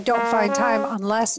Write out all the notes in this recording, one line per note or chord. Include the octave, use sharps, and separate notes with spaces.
A#3
C#4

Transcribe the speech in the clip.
don't find time unless